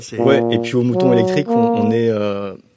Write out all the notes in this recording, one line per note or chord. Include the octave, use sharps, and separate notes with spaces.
A#2
F#3
A#3